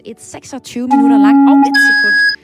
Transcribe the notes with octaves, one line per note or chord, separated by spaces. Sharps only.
C#4
G#6